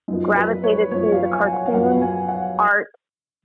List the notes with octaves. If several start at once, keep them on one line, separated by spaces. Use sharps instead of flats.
F#2 F3 B3 D#4
B4
C#5
F#2 F3 B3 C#5
F5
G#5
F#5
F5
F#2 F3 B3 F#5
F#5
G#5
F#5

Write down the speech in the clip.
gravitated to the cartoon art